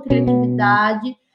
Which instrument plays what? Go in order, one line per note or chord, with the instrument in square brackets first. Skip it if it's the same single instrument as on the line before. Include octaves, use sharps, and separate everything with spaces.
[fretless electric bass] B2 C#4
B3